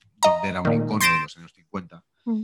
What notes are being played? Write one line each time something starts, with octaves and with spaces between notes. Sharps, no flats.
D#5 A#5
A#2 D#3
C6 G6 A6 A#6 D7 E7